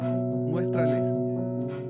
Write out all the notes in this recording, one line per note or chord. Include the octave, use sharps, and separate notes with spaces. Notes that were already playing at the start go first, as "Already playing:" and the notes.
Already playing: B2 F#3 E5
F#3
B2
F#3
B2 E5
F#3
B2
F#3
C#3